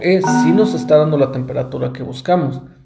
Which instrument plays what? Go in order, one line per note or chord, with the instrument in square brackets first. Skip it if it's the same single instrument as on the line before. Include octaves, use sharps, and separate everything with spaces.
[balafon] D#3 B3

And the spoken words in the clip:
es, si nos está dando la temperatura que buscamos.